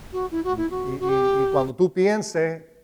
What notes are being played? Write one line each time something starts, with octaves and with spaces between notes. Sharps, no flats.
F#4
E4
F#4
E4
F#4
F#4
G4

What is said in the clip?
Y, cuando tú pienses